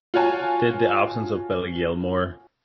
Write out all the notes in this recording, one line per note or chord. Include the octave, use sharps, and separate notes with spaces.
F4 F#4 C#5 G#5 A5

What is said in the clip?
did the absence of Billy Gilmour